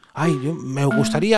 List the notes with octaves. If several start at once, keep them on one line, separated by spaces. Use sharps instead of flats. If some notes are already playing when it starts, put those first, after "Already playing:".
F#4
A3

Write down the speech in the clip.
Ay, yo, me gustaría